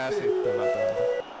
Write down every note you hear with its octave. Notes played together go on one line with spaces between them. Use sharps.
G#4
F#4
B4
E5
C#5
B4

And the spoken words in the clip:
Käsittämätöntä.